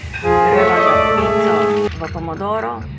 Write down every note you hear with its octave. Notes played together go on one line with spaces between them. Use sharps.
F3 G#4
A3 C#5
D#5
G#2 D5
A4
A3 G#4
G#2